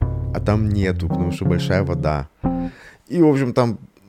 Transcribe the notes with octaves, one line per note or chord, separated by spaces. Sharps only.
G#1 F2 B2
F2
D#3 F#3 C4
C#3 F3
D#1 F3 C4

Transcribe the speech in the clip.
А там нету, потому что большая вода. И, в общем, там